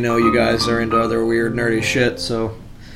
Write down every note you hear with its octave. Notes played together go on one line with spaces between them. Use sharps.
D6
D2 D#6
D2 D6
D#6
F3 D6
C3
F2